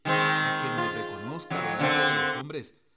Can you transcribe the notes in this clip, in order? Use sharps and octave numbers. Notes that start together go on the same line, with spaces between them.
D#3 G#3 C4
F4
F2 F#3
D3 A#3 C4